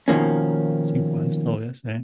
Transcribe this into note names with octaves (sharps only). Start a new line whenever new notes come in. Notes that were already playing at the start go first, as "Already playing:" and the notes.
B2 D#3 F3 A#3 C#4